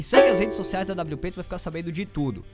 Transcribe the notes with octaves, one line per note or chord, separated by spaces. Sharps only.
E4 F#4 G4 A4 C#5